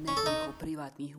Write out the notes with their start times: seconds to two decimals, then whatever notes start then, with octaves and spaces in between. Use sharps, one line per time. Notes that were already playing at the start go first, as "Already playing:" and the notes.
0.08 C#4
0.17 A4
0.26 D#4